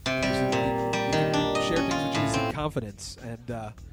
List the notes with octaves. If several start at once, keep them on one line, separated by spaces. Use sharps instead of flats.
C3
G3
A#2
G3
D#3
D4
D#5
C#4
F4
A2
C4